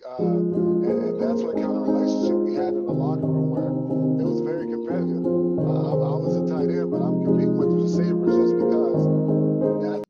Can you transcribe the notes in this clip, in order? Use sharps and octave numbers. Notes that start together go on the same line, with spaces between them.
F3 G#3 F4
F3 G#3 F4
A#3 G#4 C5
A#3 G#4 C5
G#3 C4 D#4
G#3 C4 D#4
G#3 F4 C5
G#3 F4 C5
C3 D#3 C4
C3 D#3 C4
C3 D#3 C4 D#4
C3 D#3 C4 D#4
A#3 F4 A#4
A#3 F4 A#4
F3 C4 F4 G#4 C5
F3 C4 F4 G#4 C5
C3 D#3 C4 G#4 C5
C3 D#3 C4 G#4 C5
F3 C4 G#4
F3 C4 G#4
C3 F3 G#3 D#4
C3 F3 G#3 D#4
F3 G#3 F4
F3 G#3 F4
A#3 F4 G#4 C5
A#3 F4 G#4 C5
D#3 G#3 C4
D#3 G#3 C4
G#3 D#4 G#4 C5